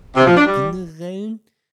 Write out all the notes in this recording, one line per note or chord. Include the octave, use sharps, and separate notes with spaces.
C3
F3
D4
G3